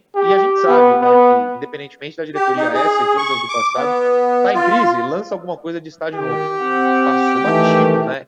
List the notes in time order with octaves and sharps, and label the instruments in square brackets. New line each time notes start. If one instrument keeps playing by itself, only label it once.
[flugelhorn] G4
B3
B3
[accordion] G4
D#4
G#4
C#6
D6
B3
F4
[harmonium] D#3 [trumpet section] G4
[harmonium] C4 F#5
D#3 E3 A3